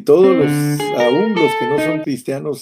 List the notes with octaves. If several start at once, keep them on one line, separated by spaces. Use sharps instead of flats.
C4
D3
G#4
A#4
A4
D#4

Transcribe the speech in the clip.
todos los, aún los que no son cristianos,